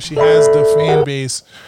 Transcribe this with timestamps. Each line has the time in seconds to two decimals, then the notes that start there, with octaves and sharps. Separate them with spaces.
0.17 A4 D5 E5 B5
0.88 G4 G#4 A#4 F#5